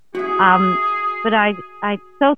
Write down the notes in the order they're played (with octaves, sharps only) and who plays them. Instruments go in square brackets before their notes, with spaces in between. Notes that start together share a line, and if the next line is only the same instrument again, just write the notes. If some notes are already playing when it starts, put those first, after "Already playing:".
[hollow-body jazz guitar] F#4 E5 [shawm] G#4